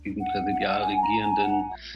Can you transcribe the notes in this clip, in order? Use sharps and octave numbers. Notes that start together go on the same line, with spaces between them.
F#5
F#5
F5
F#5
G#5
G#5
A#5
G#5
F#5